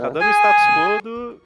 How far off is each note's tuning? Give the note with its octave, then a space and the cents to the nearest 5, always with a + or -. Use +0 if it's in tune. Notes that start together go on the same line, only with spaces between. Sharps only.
G#4 +0 G#5 +0